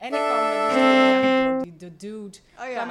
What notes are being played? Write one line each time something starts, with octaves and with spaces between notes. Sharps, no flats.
D4 A4 E5
C4